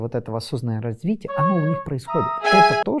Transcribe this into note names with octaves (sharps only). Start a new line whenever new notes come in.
C#5
E5 A#5 D#6
G#4 E5 G#5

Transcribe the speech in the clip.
вот этого осознанное развитие, оно у них происходит. Это то,